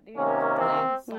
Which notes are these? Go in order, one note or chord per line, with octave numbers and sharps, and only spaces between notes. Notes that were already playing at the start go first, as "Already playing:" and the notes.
C3 D#3 A#3 C#4
C4